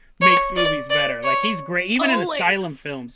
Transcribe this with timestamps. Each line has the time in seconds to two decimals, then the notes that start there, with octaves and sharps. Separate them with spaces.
0.21 C#5
0.56 D5
0.90 D5
1.23 C#5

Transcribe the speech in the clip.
makes movies better. Like he's great, even in asylum films.